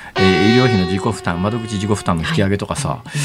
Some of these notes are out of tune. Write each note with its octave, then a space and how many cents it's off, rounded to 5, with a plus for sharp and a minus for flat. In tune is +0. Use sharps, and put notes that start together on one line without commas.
F#4 +30
F#4 -45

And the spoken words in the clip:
えー、医療費の自己負担窓口自己負担の引き上げとかさ、は